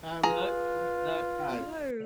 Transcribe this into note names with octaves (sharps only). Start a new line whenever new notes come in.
F4 G#4 B4 A#5